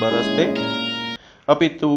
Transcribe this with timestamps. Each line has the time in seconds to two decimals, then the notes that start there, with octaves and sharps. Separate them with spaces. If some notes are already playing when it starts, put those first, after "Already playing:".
Already playing: A#2 G#4
0.10 G#3 C#4 E4
0.56 A#2 A#4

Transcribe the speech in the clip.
बरसते। अपितु